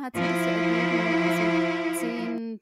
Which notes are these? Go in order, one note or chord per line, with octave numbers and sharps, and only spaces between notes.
F3 E4